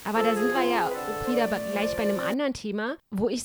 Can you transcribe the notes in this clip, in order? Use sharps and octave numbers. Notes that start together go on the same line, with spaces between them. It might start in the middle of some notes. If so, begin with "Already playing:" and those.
F3 A4
G#4
C4 F4
G#4
B4
D3 A4
C5
A3 D5
F3
C4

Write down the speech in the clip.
Aber da sind wir ja auch wieder bei, gleich bei einem anderen Thema, wo ich